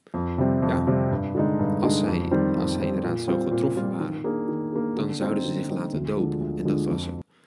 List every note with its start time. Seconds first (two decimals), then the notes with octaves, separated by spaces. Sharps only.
0.14 F2
0.38 C3 G3 C4
0.62 F2
0.87 C3 G3 C4
1.11 G2
1.35 D3 G#3 D#4
1.59 G2
1.83 D3 G#3 D#4
2.07 F2
2.31 D#3 G3 C4
2.55 F2
2.80 D#3 G3 C4
3.03 A#2
3.27 G3 C4 F4
3.51 A#2
3.76 G3 C4 F4
4.00 D#3
4.24 A#3 D4 G#4
4.48 D#3
4.72 A#3 D4 G#4
4.96 D3
5.21 G3 C4 D#4
5.45 D3
5.69 G3 C4 D#4
5.93 D2
6.17 D3 F3 G#3 D4
6.41 D2
6.65 D3 F3 G#3 D4
6.89 F2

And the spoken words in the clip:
ja, als zij, als zij inderdaad zo getroffen waren, dan zouden ze zich laten dopen. En dat was